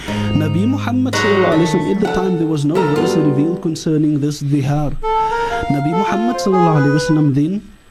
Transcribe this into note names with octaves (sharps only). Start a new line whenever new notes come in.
G#2 D#4
F#3 G#3 D#4
D#3 A3
A4 F#5
F3 A4 A#5
G3 B3 F4 F#4 A4
A4
A#4
F5
A4
F4
C5
G#4
B4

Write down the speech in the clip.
Nabi Muhammad sallallahu alaihi wasallam at the time there was no verse revealed concerning this dihar. Nabi Muhammad sallallahu alaihi wasallam then